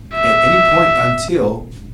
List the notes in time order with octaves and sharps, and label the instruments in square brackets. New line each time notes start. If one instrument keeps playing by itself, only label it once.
[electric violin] E5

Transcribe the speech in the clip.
at any point until